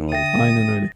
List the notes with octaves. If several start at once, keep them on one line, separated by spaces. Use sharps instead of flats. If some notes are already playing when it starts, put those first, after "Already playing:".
D3 E5 G5 D#6 A6 A#6